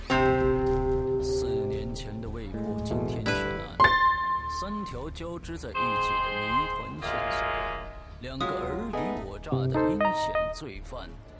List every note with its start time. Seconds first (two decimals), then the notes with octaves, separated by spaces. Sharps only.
0.10 C3 C4 G4
2.54 A2 G#3
2.91 E2 B2 A3
3.26 D3 G3 D4 E4 B4
3.80 C6 A6
5.75 G#3 C4 G#4 C5 C6
7.02 F#3 G#3 A#3 F4 D#5 E5
8.41 C3 F#3 G#3 F4 D#6
8.93 A3 B3 D#4 G#4 D#5
9.52 C2 G2 C3
9.75 D#4 A4 C5
10.01 D#5 A#5
10.35 D#5